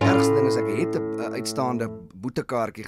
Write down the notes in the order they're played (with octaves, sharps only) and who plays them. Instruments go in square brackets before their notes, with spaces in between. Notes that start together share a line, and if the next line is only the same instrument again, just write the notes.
[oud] A2 C#4 F4